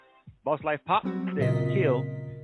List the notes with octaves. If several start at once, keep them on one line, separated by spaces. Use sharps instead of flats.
F#3 G3 C4 F#4
A#2 C#3 F4 A#4 D#5 B6